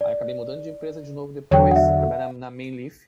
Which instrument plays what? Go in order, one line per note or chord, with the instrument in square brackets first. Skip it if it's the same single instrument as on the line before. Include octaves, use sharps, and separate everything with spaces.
[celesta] D5
[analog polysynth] E2 D3 F#3 [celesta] C#5 G5
[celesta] E5 F#5